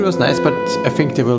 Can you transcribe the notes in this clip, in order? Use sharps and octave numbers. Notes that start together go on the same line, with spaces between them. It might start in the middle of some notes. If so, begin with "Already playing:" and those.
Already playing: F2 F3 B3
B4
A1 G#2 F3